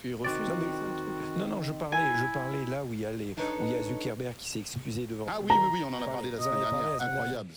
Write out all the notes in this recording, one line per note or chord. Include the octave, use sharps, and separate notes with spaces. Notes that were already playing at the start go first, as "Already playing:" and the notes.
D#3 C4 F#4 D5
E4 G#5
D4 D#4 A4 B4 C#5 D#5
A#5
D#5
F#5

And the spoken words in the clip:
qu'il refuse, Non, mais- ça le truc. Non, non, je parlais, je parlais là où il y a les, où il y a Zuckerberg qui s'est excusé devant. Ah oui, oui, oui, on en a parlé la semaine dernière. Incroyable.